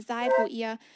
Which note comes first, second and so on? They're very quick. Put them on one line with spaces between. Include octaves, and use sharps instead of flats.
C5 E5 A#5